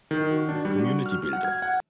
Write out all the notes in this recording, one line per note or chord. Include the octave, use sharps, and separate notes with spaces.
D#3
F#4
D4
G3
F#4
F6
F#5
G#6
F#5